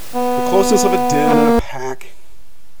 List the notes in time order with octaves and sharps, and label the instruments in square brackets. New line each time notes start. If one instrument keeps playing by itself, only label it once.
[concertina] B3
A#3